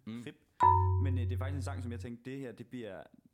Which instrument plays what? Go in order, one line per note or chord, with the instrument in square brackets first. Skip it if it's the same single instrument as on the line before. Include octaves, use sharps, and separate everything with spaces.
[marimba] F#2 B5